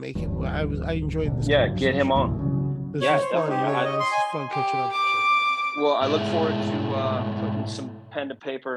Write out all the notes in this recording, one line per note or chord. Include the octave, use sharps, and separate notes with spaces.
D1 A1 G2
A#1 D3
F#1 G2 F3 F#3
C2 G2 B2 E3
C#3 F#3
C#5
C5
D#4
G4
C#5
D#5
C6
G#5
G4
D6
G#2 B2 G#3 A3 E4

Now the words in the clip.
make it, but I was I enjoyed this. Yeah, get him on. This Yeah, is fun. definitely. You I- know, this is fun catching up with you. Well, I look forward to uh, putting some pen to paper